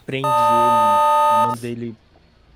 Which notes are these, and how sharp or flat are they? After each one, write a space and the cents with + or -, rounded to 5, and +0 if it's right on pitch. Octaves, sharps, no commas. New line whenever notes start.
D5 +20 A5 +20 D#6 +0